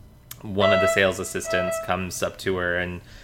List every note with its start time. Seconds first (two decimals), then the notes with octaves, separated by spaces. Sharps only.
0.61 E5
1.45 E5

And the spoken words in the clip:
one of the sales assistants comes up to her and